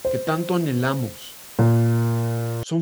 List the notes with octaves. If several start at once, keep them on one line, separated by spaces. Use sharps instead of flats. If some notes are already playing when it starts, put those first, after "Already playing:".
C5
A#2